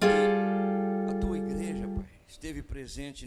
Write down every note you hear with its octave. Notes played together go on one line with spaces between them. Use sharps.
G3 F4 G#4 A4